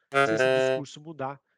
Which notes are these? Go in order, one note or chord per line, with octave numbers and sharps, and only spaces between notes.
C#3
A2
C3